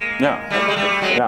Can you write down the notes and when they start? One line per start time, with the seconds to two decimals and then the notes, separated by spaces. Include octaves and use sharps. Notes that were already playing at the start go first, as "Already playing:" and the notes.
Already playing: G#3 A#3
0.50 G3 A3
0.68 G#3
0.76 G3 A3
1.02 F#3 G#3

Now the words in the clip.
ja, dat, is de, Ja.